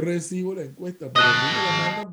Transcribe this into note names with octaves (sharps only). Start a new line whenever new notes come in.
D#5 A5 D#6 F#6